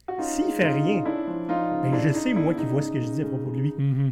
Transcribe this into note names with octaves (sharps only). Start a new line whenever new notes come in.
F#4
C#4 D#4 F4
G#3
C#3 D#4 F4
C#4
C#4 D4 E4
F3
F3 D#4 F4
C#3
C#3 D4 E4
C#3 D#4
B3 D4 E4
C#3 D#4
C#3
C#3
C#3
C#3